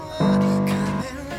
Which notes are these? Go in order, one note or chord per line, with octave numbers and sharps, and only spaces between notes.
G1